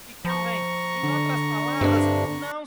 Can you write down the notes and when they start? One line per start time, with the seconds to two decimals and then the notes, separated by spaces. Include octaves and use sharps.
0.25 F3 A#5 C#6
1.03 D3
1.81 G2 C3 D4